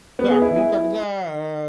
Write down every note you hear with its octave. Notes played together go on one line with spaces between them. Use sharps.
B3
G#4
E4